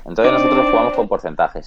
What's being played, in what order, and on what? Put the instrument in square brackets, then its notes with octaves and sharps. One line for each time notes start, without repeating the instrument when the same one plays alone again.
[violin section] C4 [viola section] D4 [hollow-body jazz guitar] D#4 [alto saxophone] D5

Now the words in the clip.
Entonces nosotros jugamos con porcentajes.